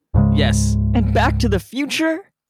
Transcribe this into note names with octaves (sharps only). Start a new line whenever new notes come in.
C#2 G#2 C#3 G#3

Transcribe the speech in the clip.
Yes. and Back to the Future.